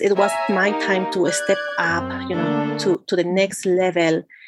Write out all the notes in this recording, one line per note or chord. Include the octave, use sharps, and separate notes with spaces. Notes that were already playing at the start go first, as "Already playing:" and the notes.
C#5 E5 G#5 A#5
A#3 D#4 G4 A#4
D5 F#6 G#6
F#2 C4
D3 A3 A#3 D4 A4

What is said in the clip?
It was my time to step up, you know, to, to the next level.